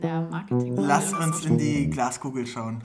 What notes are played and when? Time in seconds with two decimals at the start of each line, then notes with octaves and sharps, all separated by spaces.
0.04 E3
0.51 B2
0.78 G3
1.13 D6
1.50 A#2
1.75 D#2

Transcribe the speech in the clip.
der marketing Lass uns in die Glaskugel schauen.